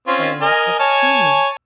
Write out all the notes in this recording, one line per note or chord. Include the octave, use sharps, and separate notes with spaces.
C4 C#4 F4
A#4 D#5 G#5
C#5 G#5 A5